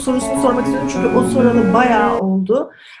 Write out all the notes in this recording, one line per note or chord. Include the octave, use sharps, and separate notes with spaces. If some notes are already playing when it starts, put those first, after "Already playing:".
C#4
A3
C#3
C#4
C#3
C#3
F#3
A#2
A#2
A#3
C#4
C#4
A#3
A#3